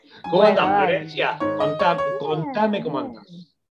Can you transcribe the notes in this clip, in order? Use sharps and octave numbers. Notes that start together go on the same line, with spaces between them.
G#5
G#2 D#3 F#5
G#2 D#3 C#5
D#5
C#5
C#5